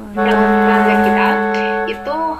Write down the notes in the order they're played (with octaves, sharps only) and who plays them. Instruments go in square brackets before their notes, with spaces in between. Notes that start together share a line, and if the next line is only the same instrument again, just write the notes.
[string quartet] G#3 [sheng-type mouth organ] A4 C#5 F#5